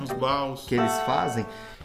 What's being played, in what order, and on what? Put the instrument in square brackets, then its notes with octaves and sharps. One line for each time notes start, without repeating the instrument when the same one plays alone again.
[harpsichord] B2 G3 G5
[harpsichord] A2 F3 G3 [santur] A3 E6 [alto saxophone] F#5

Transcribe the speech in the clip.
Os baus. Que eles fazem,